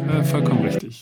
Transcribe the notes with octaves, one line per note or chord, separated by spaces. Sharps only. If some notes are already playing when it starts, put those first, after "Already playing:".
Already playing: C#3 E3
G3 B3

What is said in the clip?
Äh, vollkommen richtig.